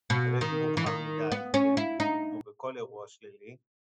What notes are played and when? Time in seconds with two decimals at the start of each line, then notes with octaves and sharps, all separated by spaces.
0.10 B2
0.41 D#3
0.77 E3
0.86 D#3
1.32 B3
1.54 C#4
1.77 E4
2.00 D#4